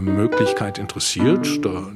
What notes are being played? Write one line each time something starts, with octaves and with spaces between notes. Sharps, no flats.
D#4
B4
G4
B2
D3